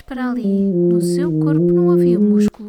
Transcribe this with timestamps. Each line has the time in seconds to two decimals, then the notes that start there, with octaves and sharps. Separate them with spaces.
0.15 B3
0.43 G3
0.72 F3
1.01 F3
1.30 D#3
1.60 F3
2.17 G#3